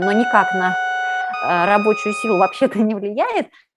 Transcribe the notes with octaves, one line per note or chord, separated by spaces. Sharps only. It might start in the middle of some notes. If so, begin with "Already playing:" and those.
F#5
D#6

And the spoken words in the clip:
но никак на а, рабочую силу вообще-то не влияет,